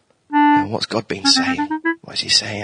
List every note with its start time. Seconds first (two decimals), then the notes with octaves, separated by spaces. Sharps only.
0.33 D4
1.24 C#4
1.36 C4
1.47 C4
1.58 D4
1.71 D#4
1.85 E4